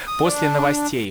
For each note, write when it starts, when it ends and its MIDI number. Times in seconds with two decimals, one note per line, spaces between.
0.08 0.21 87
0.25 0.87 62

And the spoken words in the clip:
После новостей